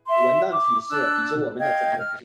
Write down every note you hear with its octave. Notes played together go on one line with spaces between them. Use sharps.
E5 C6
D6
D4 E6 F#6
D#5 F5 G5 G#6
F6